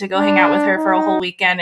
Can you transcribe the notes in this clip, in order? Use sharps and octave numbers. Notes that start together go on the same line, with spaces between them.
D4
D#4